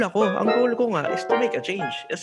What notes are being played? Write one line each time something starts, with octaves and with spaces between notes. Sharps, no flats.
B4 C#5 D6 D#6
F#4 A4 A#4 D#5 F5 E6
F#4 C5 E5
A#4 D5 F#5 G5 A#5 C6
F5 G#5